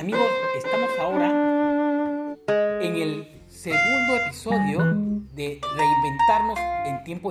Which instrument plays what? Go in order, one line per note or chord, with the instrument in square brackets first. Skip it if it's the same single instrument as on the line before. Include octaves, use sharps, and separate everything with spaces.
[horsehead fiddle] C5
C5
D4
[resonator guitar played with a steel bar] G#3
[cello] F5
[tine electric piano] G3 G#5 A#6
E3 B4 F#6
G#3
[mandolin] D5
A#5
A#5
F4